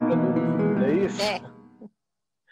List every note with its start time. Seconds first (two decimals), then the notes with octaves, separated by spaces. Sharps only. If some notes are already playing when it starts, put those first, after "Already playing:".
Already playing: B2 A#3 D#4
0.12 E3
0.36 E3
0.59 G#3
0.76 G3